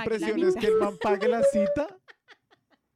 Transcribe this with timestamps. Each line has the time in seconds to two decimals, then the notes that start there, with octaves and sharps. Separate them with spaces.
0.19 E4
0.35 E4
0.42 F#4
0.64 A4
1.09 G4
1.25 B4
1.40 C#5
1.54 D5